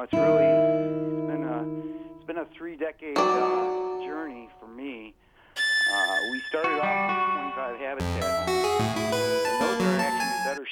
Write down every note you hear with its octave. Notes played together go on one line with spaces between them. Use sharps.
D#3 E4
F#3 D5
A6
F#4
G3
F#4
F2
E5
F#4
G#4
A2
E4
B4
A5
A#3
F#3
A5
G#5